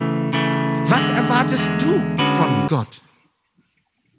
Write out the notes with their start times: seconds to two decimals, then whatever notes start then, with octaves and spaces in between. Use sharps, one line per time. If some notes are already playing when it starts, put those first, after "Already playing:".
Already playing: C#3 E3 A3
0.33 C#3 E3 A3
0.94 E2 D3 G#3
1.57 E2 D3 G#3
2.18 D3 G#3 C#4 F#4 B4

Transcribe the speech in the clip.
Was erwartest du von Gott?